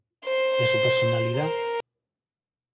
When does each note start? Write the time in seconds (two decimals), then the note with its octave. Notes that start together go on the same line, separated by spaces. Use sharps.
0.25 C5
1.37 A#4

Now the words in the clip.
de su personalidad,